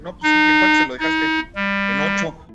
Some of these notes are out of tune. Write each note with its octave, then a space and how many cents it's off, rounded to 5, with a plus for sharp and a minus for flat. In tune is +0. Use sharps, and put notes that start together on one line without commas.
D#4 -25
D#4 +35
G3 +20